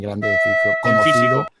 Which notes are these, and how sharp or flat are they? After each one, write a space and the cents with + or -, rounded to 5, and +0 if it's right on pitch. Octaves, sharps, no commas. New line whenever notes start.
E5 -15
E5 -40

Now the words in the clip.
grande, decir, conocido.